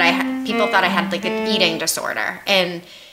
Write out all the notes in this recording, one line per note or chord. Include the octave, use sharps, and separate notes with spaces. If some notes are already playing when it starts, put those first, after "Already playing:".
Already playing: C4
A#3
G3
A3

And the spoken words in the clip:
I had people thought I had like an eating disorder, and